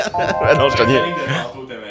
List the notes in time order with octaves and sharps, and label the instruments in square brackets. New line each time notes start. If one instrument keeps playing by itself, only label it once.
[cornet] C5 [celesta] F5 A5
[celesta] D#5 G5
D5 F5